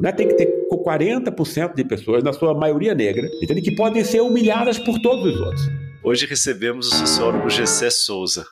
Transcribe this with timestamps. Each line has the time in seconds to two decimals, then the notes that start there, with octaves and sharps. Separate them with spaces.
0.17 F4 F#4 G#4 A#4 C5
3.14 A#4
3.33 E4
3.69 G#3
3.95 B4
4.44 G#3
4.67 A#3
4.85 A3
5.11 A#4
5.35 F#2
5.52 C#3
6.92 D#2
7.15 F3
7.33 G2 D3 G#3
7.63 A4 F6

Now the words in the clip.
Né? Tem que ter 40% de pessoas, na sua maioria negra, entende? que podem ser humilhadas por todos os outros. Hoje recebemos o sociólogo Gessé Souza.